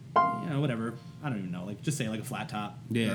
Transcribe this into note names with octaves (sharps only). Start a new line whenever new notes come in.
F5 C6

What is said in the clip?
you know whatever I don't even know like just say like a flat top Yeah.